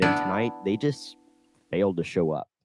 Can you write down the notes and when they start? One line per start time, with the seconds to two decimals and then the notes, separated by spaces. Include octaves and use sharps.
0.02 B3 D4 E4 B4